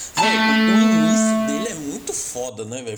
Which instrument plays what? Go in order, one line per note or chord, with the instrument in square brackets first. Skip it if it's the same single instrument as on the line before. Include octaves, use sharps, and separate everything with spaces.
[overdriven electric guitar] A3 A5